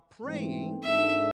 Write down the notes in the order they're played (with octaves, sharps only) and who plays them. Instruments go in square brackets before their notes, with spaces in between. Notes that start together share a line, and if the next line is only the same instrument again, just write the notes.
[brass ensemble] G#2 E3 A3 C4
[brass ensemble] G#1 G#2 G#3 D4 A4 [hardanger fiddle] E5